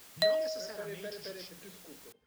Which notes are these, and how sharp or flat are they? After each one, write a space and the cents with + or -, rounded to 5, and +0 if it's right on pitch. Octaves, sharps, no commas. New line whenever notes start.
D#5 +25